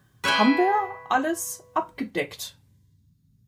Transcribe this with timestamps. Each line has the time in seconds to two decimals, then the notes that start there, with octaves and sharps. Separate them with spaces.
0.24 B4 C#5 E5 G5 G#5